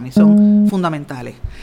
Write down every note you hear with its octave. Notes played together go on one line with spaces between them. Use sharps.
G#3